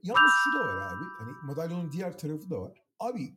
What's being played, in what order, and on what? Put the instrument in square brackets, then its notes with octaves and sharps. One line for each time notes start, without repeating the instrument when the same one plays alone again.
[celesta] B5 D6 E6 G6 F7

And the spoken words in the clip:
Yalnız şu da var abi. Hani madalyonun diğer tarafı da var. Abi